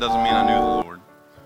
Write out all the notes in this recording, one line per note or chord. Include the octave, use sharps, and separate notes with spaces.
A#2 G5 A#5
D3 D#3 F#4